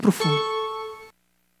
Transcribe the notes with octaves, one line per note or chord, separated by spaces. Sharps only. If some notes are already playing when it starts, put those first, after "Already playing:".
A4 C#6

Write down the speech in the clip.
profundo.